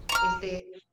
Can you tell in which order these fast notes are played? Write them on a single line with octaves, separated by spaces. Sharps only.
A#5 C#6 F6